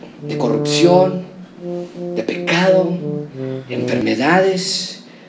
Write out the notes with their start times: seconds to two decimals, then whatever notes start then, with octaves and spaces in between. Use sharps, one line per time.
0.21 D3
1.60 F3
1.94 F3
2.29 F3
2.64 E3
2.99 D3
3.34 C3
3.68 B2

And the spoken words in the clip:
de corrupción, de pecado, enfermedades,